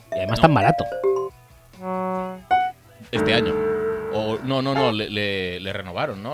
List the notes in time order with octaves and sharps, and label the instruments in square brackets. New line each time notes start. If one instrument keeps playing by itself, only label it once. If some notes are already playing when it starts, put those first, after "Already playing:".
[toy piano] E5
D5
D5
F5
D5
C5
G4
C6
[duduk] F#3
[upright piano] F#5
[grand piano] D2 G2 D#3 [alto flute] A4
[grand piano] A4 F5 G#5